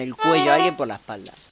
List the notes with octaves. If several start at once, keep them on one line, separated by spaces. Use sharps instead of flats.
A4
F#4
E4
F#4